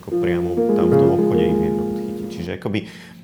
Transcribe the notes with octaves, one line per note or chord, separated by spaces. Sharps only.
F3
A#3
G#3
F3
C#3
F3
G#3
A#3
G#3